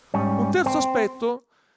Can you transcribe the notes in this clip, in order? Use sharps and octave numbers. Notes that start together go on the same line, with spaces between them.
G#2 G3 C#4
C4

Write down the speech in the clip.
Un terzo aspetto